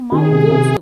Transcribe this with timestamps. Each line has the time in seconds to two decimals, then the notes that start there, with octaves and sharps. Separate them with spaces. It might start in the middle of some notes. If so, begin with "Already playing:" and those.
0.12 D#3 G#4
0.31 C3
0.40 G#4
0.50 C3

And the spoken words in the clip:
mau gosto